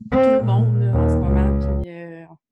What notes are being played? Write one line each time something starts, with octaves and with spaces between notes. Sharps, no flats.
C4
A#2
D#2
C#2